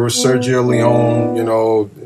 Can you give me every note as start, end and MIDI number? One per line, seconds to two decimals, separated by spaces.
0.16 0.49 59
0.67 1.09 57
0.67 1.34 63
0.67 1.30 74
1.13 1.45 59